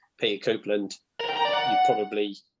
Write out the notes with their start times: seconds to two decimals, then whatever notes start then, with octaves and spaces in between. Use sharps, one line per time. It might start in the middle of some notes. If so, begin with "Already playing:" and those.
1.20 A#4
1.29 G5
1.37 A#5
1.45 D5
1.53 F#5